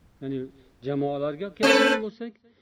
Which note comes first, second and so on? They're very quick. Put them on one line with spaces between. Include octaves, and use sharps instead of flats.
C4 A4 B4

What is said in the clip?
Ya'ni jamoalarga keladigan bo'lsak